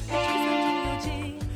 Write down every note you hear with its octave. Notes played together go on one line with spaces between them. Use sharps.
D4 F4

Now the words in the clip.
聚散终有尽，